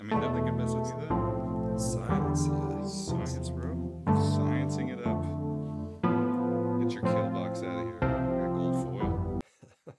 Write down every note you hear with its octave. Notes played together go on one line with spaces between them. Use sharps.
E2 B2 A3
B1 A2 F3 A3 C4
E2 D3 G3
E2 C3 F3
G2 D3 A3
F2 D3 A3
A2 F3 B3
A2 F3 C4 F4
C2 C3 F3 C4
G1 F2 E3 G3 B3